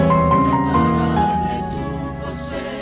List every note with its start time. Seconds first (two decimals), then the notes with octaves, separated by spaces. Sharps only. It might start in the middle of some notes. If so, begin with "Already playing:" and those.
Already playing: E2 E3 G3 C4 C#5
0.10 C6
0.31 C#3 G3 C4 C6
0.53 A#5
0.74 E2 E3 A#3 C6
1.16 G3 G#5